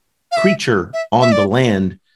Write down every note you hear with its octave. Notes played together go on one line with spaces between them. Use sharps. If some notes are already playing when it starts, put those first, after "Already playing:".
F5
E5
E5
E5
D5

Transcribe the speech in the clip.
creature on the land